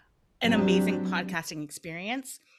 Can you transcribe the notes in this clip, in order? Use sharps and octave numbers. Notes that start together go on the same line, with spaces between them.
F#3 C4 D4 G4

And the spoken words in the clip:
an amazing podcasting experience